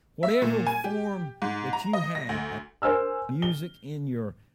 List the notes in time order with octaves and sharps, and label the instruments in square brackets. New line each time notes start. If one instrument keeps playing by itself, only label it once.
[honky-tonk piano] E5
A#2
G#5
G4
G#2
A#5
D#5
A#6
D2
[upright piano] A#4 C5 G#5 E6 F6
G7